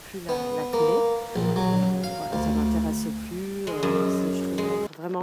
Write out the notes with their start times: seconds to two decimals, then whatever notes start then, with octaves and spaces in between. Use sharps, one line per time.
0.29 B3
0.73 A#3
1.36 A#1
1.56 F#3
2.04 F5
2.33 D2
3.67 G#3
3.83 F#2
4.58 G#3